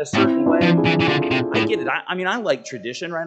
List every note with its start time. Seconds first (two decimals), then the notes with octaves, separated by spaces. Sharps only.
0.15 A2 C4 E4
0.46 D4 F4
0.62 F3
0.77 E4 G#4
0.85 E3
1.00 E3
1.08 D3 F4 A4
1.31 C3
1.55 A2 E4 G#4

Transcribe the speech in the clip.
a certain way. I get it. I, I, mean, I like tradition, right?